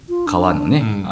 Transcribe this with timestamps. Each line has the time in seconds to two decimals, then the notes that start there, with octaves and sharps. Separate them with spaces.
0.09 F4
0.27 D4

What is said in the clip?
川のね、うん。